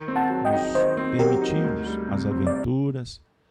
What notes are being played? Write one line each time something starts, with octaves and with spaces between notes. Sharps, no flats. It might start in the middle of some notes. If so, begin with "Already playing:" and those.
Already playing: D#3
C4
F#5 A5
F#3
D#5 G5
D#4
D#3 C5 D#5
C4
F#3 G4 A#4
D#4
D2
G3
C3
C4
D5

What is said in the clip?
nos permitimos as aventuras,